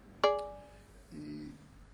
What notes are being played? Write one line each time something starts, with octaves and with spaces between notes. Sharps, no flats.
G#4 D5